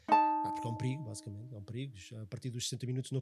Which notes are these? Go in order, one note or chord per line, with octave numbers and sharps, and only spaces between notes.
D#4 A5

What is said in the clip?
ah, porque é um perigo, basicamente, é um perigo, a partir dos 60 minutos não